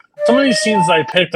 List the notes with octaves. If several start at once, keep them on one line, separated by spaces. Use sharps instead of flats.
D5
D#5
A5